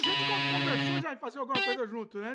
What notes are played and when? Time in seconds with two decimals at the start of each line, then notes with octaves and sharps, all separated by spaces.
0.04 C#3 B5
1.56 G4